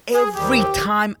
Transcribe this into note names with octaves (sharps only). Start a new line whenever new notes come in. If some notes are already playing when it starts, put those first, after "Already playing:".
G#4
D#2 D#3 G3 C4 G4